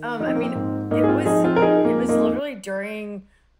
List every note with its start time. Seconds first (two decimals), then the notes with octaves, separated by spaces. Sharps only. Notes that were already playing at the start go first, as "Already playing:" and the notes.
Already playing: D#3
0.20 F3 D#4
0.27 C4
0.36 A#3
0.43 C4
0.55 G#2
0.91 G#2 A#3 D#4
1.04 G#4
1.08 C4 F4
1.26 F3 D#4 G#4
1.44 C4 F4
1.56 A#4
1.62 F3 D#4 G#4
1.85 A#3
1.97 F2
2.09 A#3 D#4